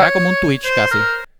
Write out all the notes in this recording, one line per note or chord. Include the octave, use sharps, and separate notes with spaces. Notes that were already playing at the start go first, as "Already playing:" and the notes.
Already playing: C#5
C5
A#4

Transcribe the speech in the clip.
era como un Twitch casi.